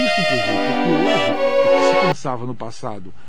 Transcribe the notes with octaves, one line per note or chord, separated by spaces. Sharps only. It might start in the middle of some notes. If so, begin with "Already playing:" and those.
Already playing: D#5 F5
B3 D4 G4
D5 E5
B4 C#5
C#4 F#4 A4